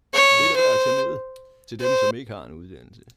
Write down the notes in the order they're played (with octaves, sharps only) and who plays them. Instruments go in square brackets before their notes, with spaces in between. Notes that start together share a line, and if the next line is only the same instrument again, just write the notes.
[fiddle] C#5
C5
C5